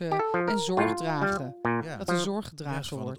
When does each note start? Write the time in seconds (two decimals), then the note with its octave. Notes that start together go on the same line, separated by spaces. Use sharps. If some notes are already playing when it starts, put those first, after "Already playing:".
0.12 G4
0.19 A4
0.34 F3
0.48 A#4
0.77 A2 F4
1.22 G3
1.65 A#2
2.08 F3